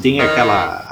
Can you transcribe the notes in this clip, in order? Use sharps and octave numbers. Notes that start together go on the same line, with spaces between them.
A2 D#3